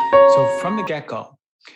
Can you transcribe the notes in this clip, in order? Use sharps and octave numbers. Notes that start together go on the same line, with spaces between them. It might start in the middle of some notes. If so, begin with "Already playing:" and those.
Already playing: A#5
C#5